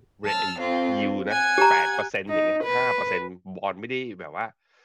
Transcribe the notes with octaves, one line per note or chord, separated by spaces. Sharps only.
A5 E6 F6
F2 C4 F4
F#5 G#5 G#6
G4 A#5
D#4
B4